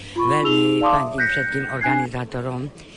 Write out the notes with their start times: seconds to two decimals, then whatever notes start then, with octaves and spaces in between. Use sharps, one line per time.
0.16 F4 B5 C#6
0.43 D#4 G#4 E6 F7 G7
0.81 D5 F5 A5 C6 D6 D#6
0.93 E5
1.18 F#6 G6 A#6 B6 C#7
1.81 D4 G#5 F#6 G#6 C7